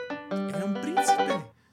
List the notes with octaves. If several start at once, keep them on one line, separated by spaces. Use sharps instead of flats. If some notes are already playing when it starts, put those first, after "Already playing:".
Already playing: B4
D4
G3
G3
B3
D4 G4 B4
G4 B4
G3 G4 B4
A#4 C#5